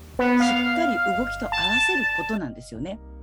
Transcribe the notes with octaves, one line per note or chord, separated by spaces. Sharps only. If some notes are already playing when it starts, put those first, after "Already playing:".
B3
F5
A5